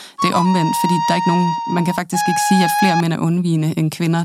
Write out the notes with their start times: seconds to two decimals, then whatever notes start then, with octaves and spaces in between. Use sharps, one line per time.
0.19 C#6
0.33 B5
0.45 A#5
2.14 G#5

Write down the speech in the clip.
det er omvendt, fordi der er ikke nogen, man kan faktisk ikke sige, at flere mænd er undvigende end kvinder.